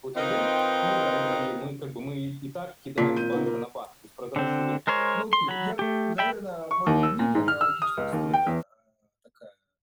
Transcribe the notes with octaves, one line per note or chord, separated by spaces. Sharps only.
D#3 C4 D#4 F4 B4 G5
A#2 C#3 A5 B6
G#1 G6 D#7
B3 D#4
A#3 F4
D3 C4
G#3 A#4 C5 C#5
C6
F#3 B5
A3 G4
E5 G5 B5
C#6
D#2
E6
A#2
G#2
F6
E6
D#6
C#2
D#2
G5
E2